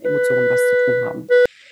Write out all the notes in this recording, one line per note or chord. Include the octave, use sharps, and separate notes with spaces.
B4
B4